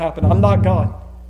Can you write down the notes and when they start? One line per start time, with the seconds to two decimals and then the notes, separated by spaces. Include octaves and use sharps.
0.22 F#2 A2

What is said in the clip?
happen. I'm not God.